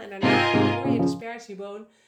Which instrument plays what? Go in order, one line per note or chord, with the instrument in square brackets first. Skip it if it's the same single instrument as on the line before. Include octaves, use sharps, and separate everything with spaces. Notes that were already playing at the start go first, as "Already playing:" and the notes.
[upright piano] G#2 C3 [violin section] F4 A#4 D#5 G#5
[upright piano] G#2 C3
A#2 C#3
C#3 F3